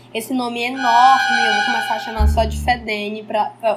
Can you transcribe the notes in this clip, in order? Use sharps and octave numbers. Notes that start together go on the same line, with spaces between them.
G5 G#5 F#6
D2